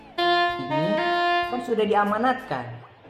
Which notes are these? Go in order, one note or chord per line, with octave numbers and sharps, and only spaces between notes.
F4
D#4
F4